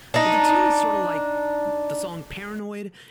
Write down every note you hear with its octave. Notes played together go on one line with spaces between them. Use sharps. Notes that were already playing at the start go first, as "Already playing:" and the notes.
D4 D#4